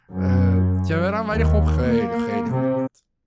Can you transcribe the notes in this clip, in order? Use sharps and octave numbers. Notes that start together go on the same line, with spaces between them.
F#2
D#2
A#3
C3